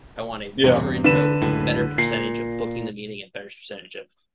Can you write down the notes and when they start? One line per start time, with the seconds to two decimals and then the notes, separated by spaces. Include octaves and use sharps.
0.64 E2 G2 C3
1.04 D3 B4 E7
1.42 F#1 C#2 A2
1.98 A#2 C7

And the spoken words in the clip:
I want a yeah. warmer intro with a better percentage of booking the meeting and better percentage of